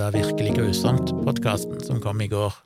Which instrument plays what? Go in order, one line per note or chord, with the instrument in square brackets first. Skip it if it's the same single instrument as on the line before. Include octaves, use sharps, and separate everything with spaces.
[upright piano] D#3 G#3 D#4
F#2 C#3 F#3 A#3
F2 C3 D#3 F#3 C4
A#2 F#3 A#3
F3 A#3 D#4 G#4
C#3 G#3 C#4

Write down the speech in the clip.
av Virkelig grusomt-podkasten, som kom i går,